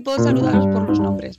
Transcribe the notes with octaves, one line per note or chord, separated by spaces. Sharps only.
A#2
C3
G#2
G2
G#2
G2